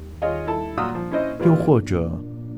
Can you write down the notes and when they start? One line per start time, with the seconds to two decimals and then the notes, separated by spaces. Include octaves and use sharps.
0.22 F4 G#4 C#5 D#5 F5
0.47 E4 A4 A5
0.77 A#2 F#3 F4 F5 D#6 E6
0.95 F3
1.11 C#4 E4 C5 D#5
1.39 E3 G3 E4 F4